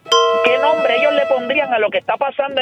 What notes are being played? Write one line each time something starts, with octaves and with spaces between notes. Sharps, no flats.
A#4 E5 C6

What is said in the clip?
qué nombre ellos le pondrían a lo que está pasando